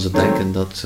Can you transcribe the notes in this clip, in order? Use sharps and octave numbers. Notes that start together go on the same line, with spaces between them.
D#3 F#3 A3 C4